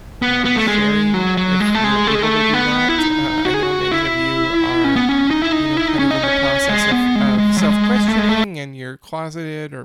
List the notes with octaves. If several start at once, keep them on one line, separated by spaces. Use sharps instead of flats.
B3
B3
A3
G#3
F#3
F#3
G#3
A3
G#3
A3
G#3
A3
B3
E4
D#4
F#4
G#4
F#4
E4
C#4
B3
C#4
D#4
E4
D#4
E4
D#4
C#4
D#4
C#4
G#3
B3
G#3
G#3
F#3
G#3
A3
G#3
A3